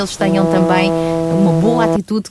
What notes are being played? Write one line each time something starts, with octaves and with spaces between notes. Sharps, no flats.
E3
E3